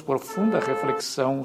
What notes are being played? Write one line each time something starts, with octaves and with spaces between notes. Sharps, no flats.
D#2 C#3 F3 A4